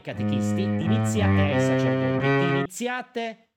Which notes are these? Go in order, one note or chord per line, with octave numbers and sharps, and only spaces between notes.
G#2
A2
G2
C3
C#3